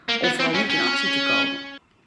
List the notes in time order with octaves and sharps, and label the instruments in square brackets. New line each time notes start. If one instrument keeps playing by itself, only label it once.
[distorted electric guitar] A#3
B3
C4
C#4
C#4